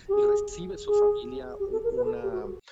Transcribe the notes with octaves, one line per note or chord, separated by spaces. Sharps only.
G4
G#4
G#4
G4
A4
A#4
B4
A4
G4
F#4